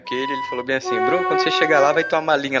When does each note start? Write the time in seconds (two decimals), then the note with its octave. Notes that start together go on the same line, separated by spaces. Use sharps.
0.05 B5
0.82 F#4
1.98 G6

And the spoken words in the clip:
que ele, ele falou bem assim, Bruno, quando você chegar lá, vai ter uma malinha